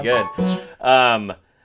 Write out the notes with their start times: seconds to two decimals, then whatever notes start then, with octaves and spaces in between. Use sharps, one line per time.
0.12 A5 C#6
0.38 F#3 B4